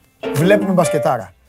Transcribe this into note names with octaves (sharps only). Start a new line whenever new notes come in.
C4 A4 A#4 E5
G3 D#4
G#3
D5 F5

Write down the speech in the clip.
βλέπουμε μπασκετάρα.